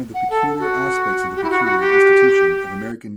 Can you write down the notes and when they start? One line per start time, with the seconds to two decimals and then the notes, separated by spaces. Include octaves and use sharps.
0.14 F#5
0.30 A4
0.59 F#4
1.35 G4
1.44 E4
1.50 F#4
1.65 F#4
1.80 G4